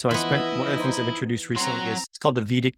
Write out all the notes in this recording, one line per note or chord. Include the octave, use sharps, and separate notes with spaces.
E3 F3 B3 E4 D#5 C6
D#4 C5
F#3 C4 F#4 A#5 C6